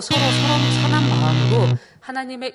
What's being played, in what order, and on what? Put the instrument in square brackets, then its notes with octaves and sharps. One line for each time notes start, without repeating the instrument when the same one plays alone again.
[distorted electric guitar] B2 D#4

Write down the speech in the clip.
서로 서로 선한 마음으로 하나님의